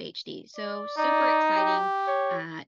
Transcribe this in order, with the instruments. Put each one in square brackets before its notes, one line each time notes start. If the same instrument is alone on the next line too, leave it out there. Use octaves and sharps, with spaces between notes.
[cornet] D5
[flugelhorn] D#4 [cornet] D5
[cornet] G4
[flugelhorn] C#5